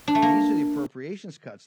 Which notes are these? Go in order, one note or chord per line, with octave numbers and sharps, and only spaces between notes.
D4
A3
A#3